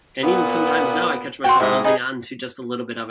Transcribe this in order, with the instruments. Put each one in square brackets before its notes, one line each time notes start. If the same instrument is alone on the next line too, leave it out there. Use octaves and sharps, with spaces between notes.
[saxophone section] A#2 B3
[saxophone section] F#4 [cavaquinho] G5 C6
[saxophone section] G#2 C3 G#3 [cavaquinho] E4 D#6
[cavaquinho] D#4 B4 G#5 [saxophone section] G#4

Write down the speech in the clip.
and even sometimes now I catch myself holding on to just a little bit of